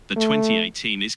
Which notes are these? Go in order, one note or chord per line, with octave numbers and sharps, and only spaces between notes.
A3